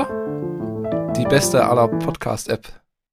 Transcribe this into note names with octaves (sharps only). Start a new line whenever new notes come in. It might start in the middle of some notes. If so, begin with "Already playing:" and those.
Already playing: C5
A3
D3
F3
A2
A3
E5
E3 D5
A2 E5
G3 D5
F3
A2
A3
E3